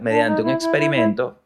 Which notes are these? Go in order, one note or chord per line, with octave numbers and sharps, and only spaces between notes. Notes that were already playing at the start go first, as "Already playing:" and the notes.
D4
D#4
E4
E4
E4
E4